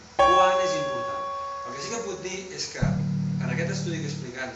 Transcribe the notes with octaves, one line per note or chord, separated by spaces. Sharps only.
C#5 G5
A2 D3 F#3 A#3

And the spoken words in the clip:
quan és important. El que sí que puc dir és que en aquest estudi que he explicat